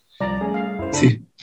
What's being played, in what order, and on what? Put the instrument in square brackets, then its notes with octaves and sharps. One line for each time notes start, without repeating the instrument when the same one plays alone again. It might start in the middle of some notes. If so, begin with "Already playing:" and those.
[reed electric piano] C2 F3 [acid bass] G3 [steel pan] D5 A#5
[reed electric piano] A3 C#4 G#4
[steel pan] F5
[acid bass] F#2 [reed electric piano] E4 C5
[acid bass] C#3 [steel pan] D4 A4 B5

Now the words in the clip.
Sí,